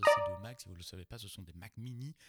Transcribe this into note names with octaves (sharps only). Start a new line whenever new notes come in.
D5 A#5 D#6